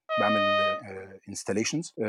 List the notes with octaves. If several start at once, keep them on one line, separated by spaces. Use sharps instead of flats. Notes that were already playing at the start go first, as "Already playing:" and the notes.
D#5